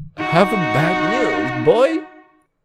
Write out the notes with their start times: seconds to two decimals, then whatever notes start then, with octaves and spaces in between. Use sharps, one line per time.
0.18 D#4 F#4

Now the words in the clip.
have a bad news, boy.